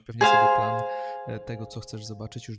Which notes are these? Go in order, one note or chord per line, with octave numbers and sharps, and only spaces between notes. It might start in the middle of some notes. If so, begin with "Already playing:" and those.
G#4 C5 F5 G#5